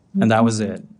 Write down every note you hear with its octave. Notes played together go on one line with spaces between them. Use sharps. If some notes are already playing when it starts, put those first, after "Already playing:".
G3
A#3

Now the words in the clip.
and that was it.